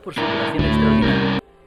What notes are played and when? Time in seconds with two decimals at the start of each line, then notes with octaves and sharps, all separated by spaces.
0.17 D4 E4 A#4
0.59 D2 A2 A3
1.02 C2 C#4 G4 A#4